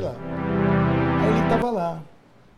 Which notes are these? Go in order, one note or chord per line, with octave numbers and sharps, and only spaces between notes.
E2 C3 E3 G3